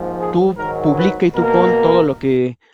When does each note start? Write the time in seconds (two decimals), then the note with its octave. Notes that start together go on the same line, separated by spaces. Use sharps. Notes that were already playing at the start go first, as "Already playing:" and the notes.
Already playing: G#2 F3 A#3
0.19 G#4
0.57 G#2 D#3 F#3 A#4
0.97 B4
1.36 B2 A#3 A#4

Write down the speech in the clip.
tú publica y tú pon todo lo que,